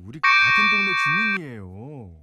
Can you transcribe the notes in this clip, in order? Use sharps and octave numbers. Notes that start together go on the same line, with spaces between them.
C#6 D6 G6 A#6 C#7 D7